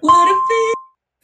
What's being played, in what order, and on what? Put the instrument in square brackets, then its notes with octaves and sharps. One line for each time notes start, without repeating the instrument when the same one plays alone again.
[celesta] C6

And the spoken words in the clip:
"What a feeling".